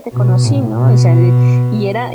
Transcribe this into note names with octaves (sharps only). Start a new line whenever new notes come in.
B2
A2
B2